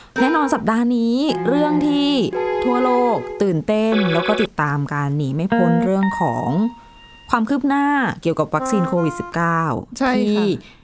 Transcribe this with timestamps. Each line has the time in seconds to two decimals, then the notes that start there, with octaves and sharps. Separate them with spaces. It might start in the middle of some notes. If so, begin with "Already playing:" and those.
0.16 C4 A#4 B4
1.29 F3 F#4 G#5
2.33 F#4 G#4 B4 A5
3.92 F#4 B4 C#5 G#5 D6 E6
5.52 A#3
6.03 A#5
8.59 C4
8.96 F4